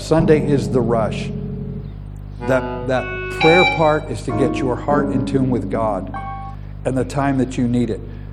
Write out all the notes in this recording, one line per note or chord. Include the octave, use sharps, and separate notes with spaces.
C#3 F#3 G#3 A3
B2
F#4
C#4 G5
D#2 A2 D#4 F4 C#6
G#2 G3 G#3 B3 C#4 D4
G5 C#6